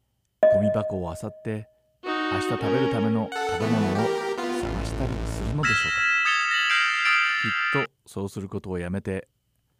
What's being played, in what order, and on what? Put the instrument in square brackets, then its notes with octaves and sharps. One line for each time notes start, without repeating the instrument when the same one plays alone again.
[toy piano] D#5
[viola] D#4 F#4
C#4 A#4
[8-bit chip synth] A4 F#5
E3 A3 B3
G4 A#4
B3 F4
A1
[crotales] E6 F6 G#6 A#6 B6 E7
D#6 G#6 A6 C#7 F7 G7
A#6 F#7
F6 G6 C7 D7 F7
D#6 E6 A6 D7 F#7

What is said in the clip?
ゴミ箱を漁って明日食べるための食べ物を探したりするのでしょうか。きっとそうすることをやめて